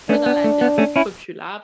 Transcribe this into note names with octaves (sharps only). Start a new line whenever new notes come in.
A3 C#4 D4
B3
A3
B3
A3 C#4
C#4 E4